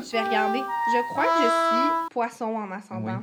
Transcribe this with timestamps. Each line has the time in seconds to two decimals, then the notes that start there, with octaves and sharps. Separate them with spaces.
0.14 G4
0.68 A#5
1.18 E4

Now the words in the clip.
Je vais regarder. Je crois que je suis poisson en ascendant.